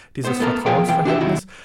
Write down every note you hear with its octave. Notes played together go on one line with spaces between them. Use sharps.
B3 C5
B3 A4 A#4
C2 F3 G#4 B4 F5 G5
C3 E3 G5
D4 F#4 G4 E5
D#2 C3 E4 F#4